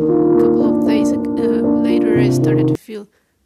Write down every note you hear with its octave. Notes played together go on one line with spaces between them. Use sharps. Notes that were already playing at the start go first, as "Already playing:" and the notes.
Already playing: D#3 A#3 D4
F4
A#3
D4
D4
D4
A#3
D4
F4
C3
D#3